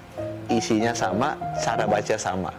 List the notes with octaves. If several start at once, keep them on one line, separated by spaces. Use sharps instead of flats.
A2 D#5
F3 F#5
A2 F5
C#5
F3 D#5
D#2 F5
F5
D#5
D#3 F#3 F5
F#5